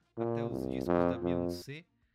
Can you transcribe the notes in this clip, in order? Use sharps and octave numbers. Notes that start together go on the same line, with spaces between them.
A#2
C2
F2
F2